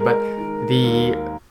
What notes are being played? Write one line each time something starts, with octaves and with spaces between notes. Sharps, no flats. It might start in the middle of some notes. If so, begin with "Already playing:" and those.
Already playing: G#3 A#4
D#3
D#2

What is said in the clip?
But the